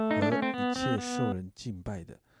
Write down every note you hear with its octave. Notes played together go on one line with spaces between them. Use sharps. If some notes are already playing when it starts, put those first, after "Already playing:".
Already playing: A3
D#4
D4
C#4
C4
B3
C4
B3